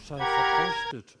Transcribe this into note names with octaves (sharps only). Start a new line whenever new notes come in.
G4 A#4 F#5 A#5 B5 G#6